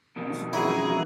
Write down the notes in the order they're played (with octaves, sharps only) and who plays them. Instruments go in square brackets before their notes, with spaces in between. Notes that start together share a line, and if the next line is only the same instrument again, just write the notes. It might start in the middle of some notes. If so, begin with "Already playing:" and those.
[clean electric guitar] F2 B2 D#3
[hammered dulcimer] F#3 [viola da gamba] G#3 C#4 G#4 [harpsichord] E4